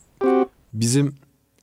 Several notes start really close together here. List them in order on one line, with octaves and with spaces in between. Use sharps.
G4 C4 F#4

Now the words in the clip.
bizim